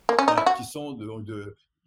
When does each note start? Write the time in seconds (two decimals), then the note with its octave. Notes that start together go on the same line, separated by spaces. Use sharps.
0.09 A#3
0.19 C#4
0.28 D#4
0.38 E4
0.46 F#4